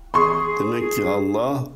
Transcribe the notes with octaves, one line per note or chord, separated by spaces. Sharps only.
G#4 C6 C#6